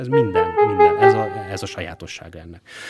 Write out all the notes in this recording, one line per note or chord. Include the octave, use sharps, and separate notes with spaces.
A#4
A4
G#4
G#4
G4